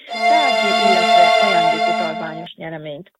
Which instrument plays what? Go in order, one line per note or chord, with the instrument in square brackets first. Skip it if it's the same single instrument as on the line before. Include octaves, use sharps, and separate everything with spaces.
[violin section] A3 F5